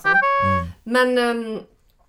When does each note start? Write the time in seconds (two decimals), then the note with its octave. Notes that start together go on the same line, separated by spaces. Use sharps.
0.05 G4
0.14 G5
0.22 C#5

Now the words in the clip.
sant? Men um,